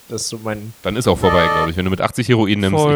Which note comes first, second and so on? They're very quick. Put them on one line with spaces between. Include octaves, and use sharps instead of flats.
A4 D#5 D5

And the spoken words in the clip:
Das ist so mein. Dann ist auch vorbei, glaube ich. Wenn du mit 80 Heroin nimmst, Voll.